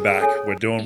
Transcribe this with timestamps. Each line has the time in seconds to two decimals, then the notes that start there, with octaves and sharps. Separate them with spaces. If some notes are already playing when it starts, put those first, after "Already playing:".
Already playing: G#4
0.20 A4 C#5 G#5